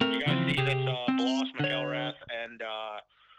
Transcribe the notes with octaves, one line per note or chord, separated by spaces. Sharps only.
A3 C4 A#4
C#3 E3 F3 C4
C3 G4 G#4
C4
D3 C#5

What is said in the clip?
You guys see that uh, Blose, McElrath, and uh,